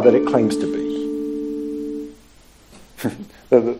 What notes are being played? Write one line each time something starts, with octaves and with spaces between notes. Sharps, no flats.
A3 A#3 D4 A4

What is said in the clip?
that it claims to be. the,